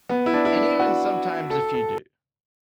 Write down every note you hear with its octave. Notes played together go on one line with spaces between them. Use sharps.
B3
E4
D4
E4
D4
F#4
A4
A4